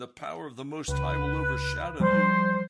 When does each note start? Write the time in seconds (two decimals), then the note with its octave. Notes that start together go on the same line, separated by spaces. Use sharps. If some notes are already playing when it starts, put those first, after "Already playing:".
0.88 C#2 B4
2.00 F3 G3 C5